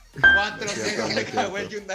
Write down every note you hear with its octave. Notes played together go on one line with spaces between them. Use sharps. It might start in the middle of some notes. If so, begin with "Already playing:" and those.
G6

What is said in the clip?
4-0 cierto, no le es cagó el cierto.